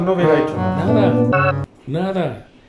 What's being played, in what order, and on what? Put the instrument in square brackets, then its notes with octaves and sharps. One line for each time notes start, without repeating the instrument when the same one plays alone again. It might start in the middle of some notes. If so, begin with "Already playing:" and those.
[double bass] D#3
G2 F#3
[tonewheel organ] A#2 B3 [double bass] D4
[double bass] G2 C#3 [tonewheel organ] C#5 F#5 E6